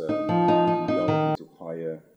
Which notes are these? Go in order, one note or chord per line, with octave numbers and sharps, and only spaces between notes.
D#4
F3
D#4
D#4
D#4
D#3